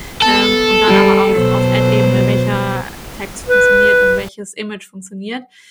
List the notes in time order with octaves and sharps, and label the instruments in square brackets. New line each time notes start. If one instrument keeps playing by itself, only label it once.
[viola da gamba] B3 [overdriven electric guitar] A4
[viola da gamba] G3
B2 F#3 C5
[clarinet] B4